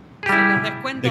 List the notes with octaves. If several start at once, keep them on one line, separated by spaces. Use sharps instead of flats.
G3 E4 G4 G#4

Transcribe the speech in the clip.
Sí, los descuentos.